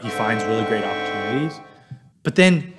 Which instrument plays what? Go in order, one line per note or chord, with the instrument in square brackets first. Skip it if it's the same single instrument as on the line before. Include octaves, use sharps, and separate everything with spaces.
[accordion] G#2 D3 C4 E5 G5 C#6